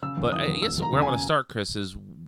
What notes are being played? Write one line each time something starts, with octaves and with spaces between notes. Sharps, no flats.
C#3 E6
D#2
E3 D#6
D#2
E1 E6
D#2 A#5
C#3
G#5